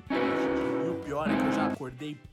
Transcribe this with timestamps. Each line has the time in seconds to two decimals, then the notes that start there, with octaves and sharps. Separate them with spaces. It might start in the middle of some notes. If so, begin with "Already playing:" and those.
0.10 C#4 D#4 E4 F#4 B4
1.26 G#3 A3 C4 D#4 E4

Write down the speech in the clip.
triste. E o pior é que eu já acordei